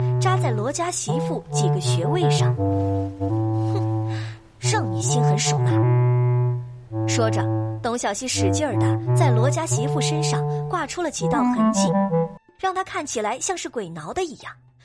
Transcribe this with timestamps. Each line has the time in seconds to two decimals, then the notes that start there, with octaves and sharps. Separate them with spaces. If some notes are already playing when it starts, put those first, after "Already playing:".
Already playing: B2
1.08 D3
1.12 E3
1.48 D3
1.84 B2
2.03 D3
2.21 D3
2.38 B2
2.56 G2
3.20 G2
3.29 A2
4.64 B2
4.73 A2
5.02 B2
5.09 D3
5.45 D3
5.58 B2
5.71 A2
5.83 B2
6.89 A2
8.33 G2
8.69 A2
9.05 B2
9.71 B2
9.77 D3
11.21 E3
11.34 D4
11.39 B3
11.57 A3
11.75 G3
11.87 E3
11.93 G3
12.11 E3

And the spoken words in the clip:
扎在罗家媳妇几个穴位上。哼，让你心狠手辣。说着，董小希使劲儿的在罗家媳妇身上挂出了几道痕迹，让她看起来像是鬼挠的一样。